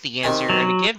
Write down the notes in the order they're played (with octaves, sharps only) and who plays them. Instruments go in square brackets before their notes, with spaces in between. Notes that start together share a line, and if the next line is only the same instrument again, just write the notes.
[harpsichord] C3 D#3 G#5
[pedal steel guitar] F#3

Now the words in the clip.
the answer you're going to give